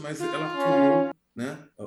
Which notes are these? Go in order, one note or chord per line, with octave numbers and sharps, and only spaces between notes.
F4
C#4